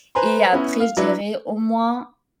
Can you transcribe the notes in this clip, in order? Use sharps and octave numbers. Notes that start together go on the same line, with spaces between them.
B4 C5 G#5 A#5 C6
B3 C#4 E4
F5
F#3 D4 E4 B4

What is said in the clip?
Et après, je dirais au moins,